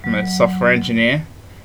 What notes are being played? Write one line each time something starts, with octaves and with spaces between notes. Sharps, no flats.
F#3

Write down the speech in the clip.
I'm a software engineer,